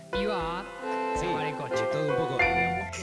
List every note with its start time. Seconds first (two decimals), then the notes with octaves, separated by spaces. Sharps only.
0.13 F4 B4
0.79 C4 A4
1.71 F4 G4 C5
2.08 B3 F#4 B4 C#6
2.39 F5 F#5 A6 C7 D7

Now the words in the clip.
iba a Sí, en coche. De todo un poco. Te apuesto.